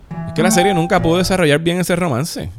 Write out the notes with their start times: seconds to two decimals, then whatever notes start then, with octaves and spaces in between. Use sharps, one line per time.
0.11 E3
0.38 A3
0.53 G5
0.98 A#2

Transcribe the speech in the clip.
es que la serie nunca pudo desarrollar bien ese romance.